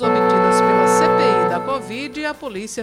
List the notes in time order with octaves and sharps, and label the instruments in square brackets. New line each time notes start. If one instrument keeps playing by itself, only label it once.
[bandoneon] B2 F#3 A4